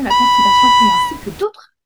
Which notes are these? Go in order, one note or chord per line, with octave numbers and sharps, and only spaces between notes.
B5